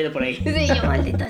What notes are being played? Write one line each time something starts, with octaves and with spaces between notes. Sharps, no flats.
B3
F#2
E2
D#2
F#2